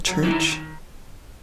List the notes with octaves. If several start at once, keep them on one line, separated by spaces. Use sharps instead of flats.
F#3
D#3 E3